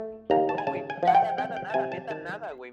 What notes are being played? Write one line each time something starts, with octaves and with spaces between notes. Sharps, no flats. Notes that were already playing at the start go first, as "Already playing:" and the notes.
Already playing: A3
D#2 A#5
A5
G#5
C#3 A5
G#5
F3 F#5
G5
C4 G5
G5
A5
C3 G#5
A5
D#3 A5